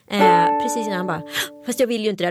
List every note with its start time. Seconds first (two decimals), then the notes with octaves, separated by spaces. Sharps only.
0.19 D4 A4